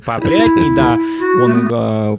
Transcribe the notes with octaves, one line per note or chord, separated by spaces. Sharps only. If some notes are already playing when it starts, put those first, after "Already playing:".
E4
F#4
A3
B3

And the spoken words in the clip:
поопрятней, да. Он, э,